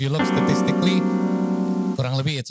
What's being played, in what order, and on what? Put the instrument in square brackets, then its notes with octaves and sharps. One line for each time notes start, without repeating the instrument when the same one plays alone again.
[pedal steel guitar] F#3 G3 A#3 C4 D4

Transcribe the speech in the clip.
you look statistically, kurang lebih it's